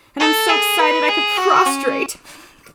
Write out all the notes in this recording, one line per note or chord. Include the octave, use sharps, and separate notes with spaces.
A4
G#4
B4
G#4
F#4
C#4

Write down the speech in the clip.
and I'm so excited I could prostrate.